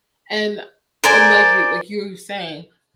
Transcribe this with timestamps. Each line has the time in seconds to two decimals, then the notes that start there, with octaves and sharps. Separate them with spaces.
1.04 A#4 C5 D5 G#5